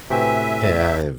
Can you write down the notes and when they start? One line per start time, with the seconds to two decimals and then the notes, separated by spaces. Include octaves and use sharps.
0.10 A2 C3 F#4 B4 E5 G5 G#5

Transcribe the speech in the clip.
eh,